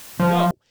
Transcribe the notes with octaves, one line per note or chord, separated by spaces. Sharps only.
F3